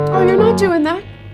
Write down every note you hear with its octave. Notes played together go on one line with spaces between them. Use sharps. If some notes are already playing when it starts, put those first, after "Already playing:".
Already playing: D3
A#3
F#2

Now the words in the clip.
Oh, you're not doing that.